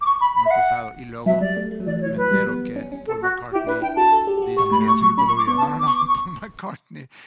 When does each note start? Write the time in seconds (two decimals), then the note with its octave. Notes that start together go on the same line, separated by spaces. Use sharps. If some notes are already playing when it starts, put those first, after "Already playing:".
0.01 D6
0.06 C#6
0.21 B5
0.36 B5
0.46 E5
0.51 F#5
1.26 F#3 E5
1.41 G3 D5
1.57 A3
1.71 A3
1.80 F#3
1.87 E3 D5
1.96 F#3
2.01 C#5
2.06 E3
2.17 F#3 B4
2.31 G3
2.47 B3
2.76 C#4
2.92 C#4
3.07 A4
3.22 F#4
3.52 G4
3.56 E4
3.67 D4 B4
3.82 E4 G5
3.96 F#4 A5
4.12 A4
4.27 G4
4.38 G4
4.42 F#4
4.57 G4 C#6
4.71 A3 B5
4.87 A3 C#6
5.02 F#3 C#6
5.18 C#4 B5
5.27 C#6
5.37 D6
5.47 B3 C#6
5.58 A5
5.63 C#4
5.80 D6
5.87 C#6
5.97 D6
6.08 C#6